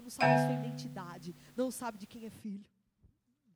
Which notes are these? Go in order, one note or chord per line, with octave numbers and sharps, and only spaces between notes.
D3 B3 E5 F#5